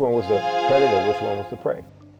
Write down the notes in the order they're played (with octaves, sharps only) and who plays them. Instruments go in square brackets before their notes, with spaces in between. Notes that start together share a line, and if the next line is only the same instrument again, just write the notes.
[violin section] F4 G#4 C5 F5 G#5